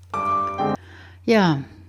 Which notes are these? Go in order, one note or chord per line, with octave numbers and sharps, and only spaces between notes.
G2 D6
D3 G#3 C4 G5